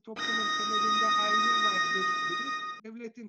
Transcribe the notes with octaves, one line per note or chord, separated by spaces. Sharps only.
D#6 A#6